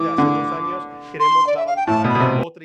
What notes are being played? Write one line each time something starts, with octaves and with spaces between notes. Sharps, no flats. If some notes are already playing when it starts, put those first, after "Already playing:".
Already playing: E3 D6
D3
C6
D5
E5
F5
G5
A2 A5
B2
B5
B2
C3